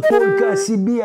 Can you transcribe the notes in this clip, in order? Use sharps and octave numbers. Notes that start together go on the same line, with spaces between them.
D#5
G#4
G4